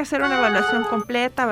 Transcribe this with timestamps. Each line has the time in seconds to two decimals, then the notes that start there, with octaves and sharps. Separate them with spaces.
0.22 F#4 F#5
0.37 G#4
0.52 G#4 F#5
0.68 A4
0.83 G#4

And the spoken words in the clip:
hacer una evaluación completa,